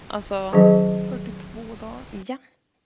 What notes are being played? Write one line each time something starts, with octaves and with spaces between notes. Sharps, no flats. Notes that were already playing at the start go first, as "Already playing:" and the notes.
D#3 F#3 C#4 G#4 D#5